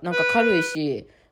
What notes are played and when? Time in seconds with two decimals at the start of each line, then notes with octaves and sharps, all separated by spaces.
0.10 B4
0.37 B4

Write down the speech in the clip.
なんか軽いし、